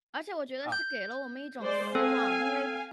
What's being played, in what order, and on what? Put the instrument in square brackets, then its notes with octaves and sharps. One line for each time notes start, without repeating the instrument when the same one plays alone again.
[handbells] G6
[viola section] G#3 C5 D5
[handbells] C4 A4 [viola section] F5 G#5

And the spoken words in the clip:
而且我觉得啊。是给了我们一种希望，因为